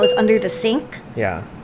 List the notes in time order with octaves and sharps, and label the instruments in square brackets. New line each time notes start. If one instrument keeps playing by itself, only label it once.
[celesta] B4 F7